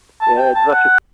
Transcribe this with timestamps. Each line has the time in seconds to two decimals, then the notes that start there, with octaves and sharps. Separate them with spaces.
0.21 A5
0.38 G5
0.55 A5
0.72 F#5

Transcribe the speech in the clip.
É, desafio,